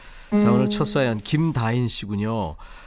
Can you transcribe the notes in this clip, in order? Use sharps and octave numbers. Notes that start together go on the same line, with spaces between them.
G#3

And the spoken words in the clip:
자, 오늘 첫 사연 김다인 씨군요.